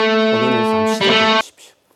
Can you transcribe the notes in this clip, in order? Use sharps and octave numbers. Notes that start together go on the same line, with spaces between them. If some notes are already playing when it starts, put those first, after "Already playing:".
Already playing: A3
G3
A3